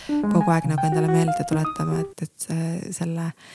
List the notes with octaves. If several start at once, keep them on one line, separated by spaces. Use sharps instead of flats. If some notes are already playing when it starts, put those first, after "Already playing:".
D4
G#3
G#5
C#3
G5
F#4
F#4
F5
D#4
D#6
G4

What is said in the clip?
kogu aeg nagu endale meelde tuletama, et, et see, selle,